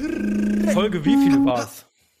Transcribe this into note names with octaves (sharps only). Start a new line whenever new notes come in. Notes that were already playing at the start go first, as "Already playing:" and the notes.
G#3
C#4